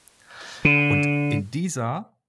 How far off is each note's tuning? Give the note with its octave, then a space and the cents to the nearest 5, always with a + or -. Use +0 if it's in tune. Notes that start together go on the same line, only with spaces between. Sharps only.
D3 -20